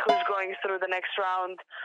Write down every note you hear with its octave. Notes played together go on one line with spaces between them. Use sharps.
F5 B5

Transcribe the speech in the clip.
who's going through the next round.